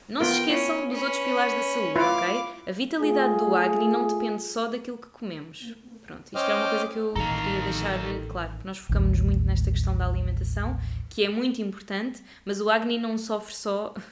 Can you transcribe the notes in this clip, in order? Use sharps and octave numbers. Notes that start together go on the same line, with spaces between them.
B3 F4 A#4 G5
C#4 E4
C#4 B4
E4 F4 B4 F5 D6
A3 F4 G#4
C#4 C5 D#5 G5 D6 F6
A1 A#2 D#3 A4 F5 A#5
A1 D#2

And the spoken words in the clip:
Não se esqueçam dos outros pilares da saúde, ok? A vitalidade do Agni não depende só daquilo que comemos. Pronto, isto é uma coisa que eu queria deixar claro, porque nós focamos-nos muito nesta questão da alimentação, que é muito importante, mas o Agni não sofre só